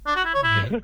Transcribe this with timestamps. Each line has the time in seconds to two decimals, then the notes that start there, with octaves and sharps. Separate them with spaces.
0.06 D4
0.16 F#4
0.25 E4
0.34 C#5
0.43 E4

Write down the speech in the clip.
Oui.